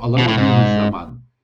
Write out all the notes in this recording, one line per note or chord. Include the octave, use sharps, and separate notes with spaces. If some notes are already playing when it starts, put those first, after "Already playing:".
B2
A2
G#2